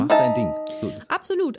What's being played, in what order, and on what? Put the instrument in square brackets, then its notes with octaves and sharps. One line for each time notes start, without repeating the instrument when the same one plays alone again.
[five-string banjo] D#4 E5 A5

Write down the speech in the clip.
mach dein Ding. So. Absolut.